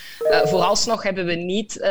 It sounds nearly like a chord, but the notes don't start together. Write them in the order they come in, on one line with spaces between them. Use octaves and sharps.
A#4 D#5 A4 F#5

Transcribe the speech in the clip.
vooralsnog hebben we niet